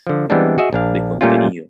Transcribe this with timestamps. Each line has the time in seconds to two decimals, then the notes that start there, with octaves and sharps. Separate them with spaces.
0.07 D3 F3
0.30 E3 G3 G#3 B3 C4 D4
0.58 F#4 G#4 D#5 E5
0.73 A#1 D4 F5
1.21 A#2 G3 A3 C#4 F4